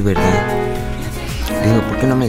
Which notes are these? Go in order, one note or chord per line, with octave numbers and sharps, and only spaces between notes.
B2 G#3 B3 A4
G#4
F#4
A2 G#3 B3 D#4
C#4
D#4